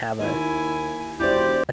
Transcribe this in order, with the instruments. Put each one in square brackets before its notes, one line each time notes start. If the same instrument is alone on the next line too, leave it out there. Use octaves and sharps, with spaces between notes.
[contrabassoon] D#2 [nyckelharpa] E4 G#5
[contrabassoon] E1 [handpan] E4 C5 [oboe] G4 [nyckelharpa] D5